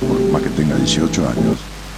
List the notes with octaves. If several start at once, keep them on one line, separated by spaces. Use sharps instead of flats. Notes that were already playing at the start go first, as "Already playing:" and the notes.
C2 C3 F#3 A3 G4
G2 E3 A3
A2 E3 A3 G4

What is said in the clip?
por más que tenga 18 años,